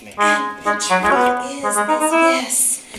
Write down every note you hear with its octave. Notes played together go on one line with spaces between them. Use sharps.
G#3
G#3
F#3
G#3
C#4
B3
G#3
G#3
D#4
D#4
E4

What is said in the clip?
And the truth is, is yes,